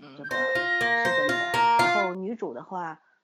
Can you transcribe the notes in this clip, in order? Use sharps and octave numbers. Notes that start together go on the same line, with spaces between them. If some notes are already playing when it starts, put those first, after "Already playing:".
G6
C5 A#6
F4
A#3
C5
F4
A#3
F4 C7